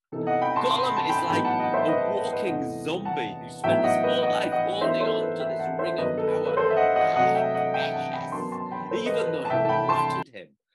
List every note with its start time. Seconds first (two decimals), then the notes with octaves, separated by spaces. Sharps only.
0.12 C3 E3 B3 D#4 A4
0.27 D#5 F#5
0.41 G5 B5
0.56 A5 C6
0.71 C6
0.83 B5
0.97 A5
1.09 G5 B5
1.30 A2 F#3 B3 D#4 G5 B5
1.44 F#5 A5
1.59 D#5 F#5
1.74 C5 E5
1.88 B4 D#5
2.03 B4
2.17 B4
2.32 B4 D#5
2.47 E2 C3 E3 A3 D#5 F#5
3.05 F#5 A5
3.64 A2 F#3 B3 D#4 E5 G5
3.84 D#5 F#5
4.03 B4 D#5
4.23 D#5 F#5
4.52 D#5 F#5
4.81 F#2 E3 B3 D#4 C5 E5
5.00 A4 C5
5.20 B4
5.40 E5 G5
5.59 F#5 A5
5.79 C5 E5
5.98 G2 D#3 F#3 B3 D#4 B4 D#5
6.18 A4
6.28 B4
6.45 B4
6.57 A4 C5
6.70 E5
6.77 D#5 F#5
6.95 D#5 F#5
7.16 C3 F#3 A3 D#5 F#5
7.35 E5 G5
7.55 D#5 F#5
7.74 E5 G5
7.93 F#5 A5
8.13 G5 B5
8.32 F#2 F#3 B3 A5 C6
8.52 A5 C6
8.71 G5 B5
8.91 A4 C5
9.06 B4 D#5
9.20 B4
9.45 A5
9.50 C2 C3 E3 A3 E5 G5
9.65 A5
9.69 G5 B5
9.89 A5 C6